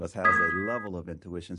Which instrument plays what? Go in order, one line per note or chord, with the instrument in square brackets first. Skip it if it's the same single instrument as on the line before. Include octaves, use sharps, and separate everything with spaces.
[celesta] D#6 G#6 B6